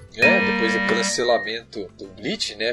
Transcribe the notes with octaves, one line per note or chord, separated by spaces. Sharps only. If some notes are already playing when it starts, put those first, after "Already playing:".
G3 A#3 A#6 D#7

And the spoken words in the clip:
É, depois do cancelamento do Bleach, né?